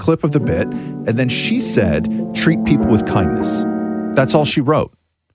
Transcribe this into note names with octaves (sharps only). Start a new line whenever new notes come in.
D3
F#3 B3
D3
F#3 B3
D3
F#3 B3
D3
F#3 B3
A2
F3 A3
A2
F3 A3
A2
F3 A3
A2
F3 A3
A2
F#3 A#3 D#4 F#4
A2
F#3 A#3 D#4 F#4
A2
F#3 A#3 D#4 F#4
A2